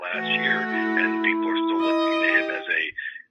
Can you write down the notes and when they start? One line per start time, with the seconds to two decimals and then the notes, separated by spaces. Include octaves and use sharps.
0.13 E3 A3 F#4
0.71 E4
1.80 D#5 D#6
2.28 G4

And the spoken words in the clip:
last year, and people are still looking to him as a